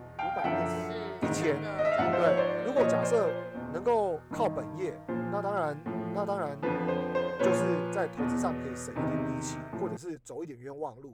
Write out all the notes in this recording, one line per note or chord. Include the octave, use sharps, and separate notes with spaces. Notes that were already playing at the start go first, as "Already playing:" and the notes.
Already playing: E2 B2
F5 G5
G5
F#2 D3 F3 E5 F#5
G#2 D#3
D#5
E5
F5
G#2 F3 E5 F#5
C5
C#5
C5 D5
A#2 F3 C#5 D#5
C5 D5
C5
E2 B2
G2 D#3
A#2 F3 C5
A2 F3
F2 D3 F3 B4
C5
C5
A#2 F3 B4 C#5
E2 B2
E2 C3 D#3
A2 F3